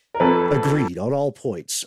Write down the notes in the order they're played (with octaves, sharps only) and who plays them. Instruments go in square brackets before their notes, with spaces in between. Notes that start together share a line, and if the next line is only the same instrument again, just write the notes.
[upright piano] A#4
[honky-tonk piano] F2 [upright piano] A4 B4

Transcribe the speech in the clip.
agreed on all points.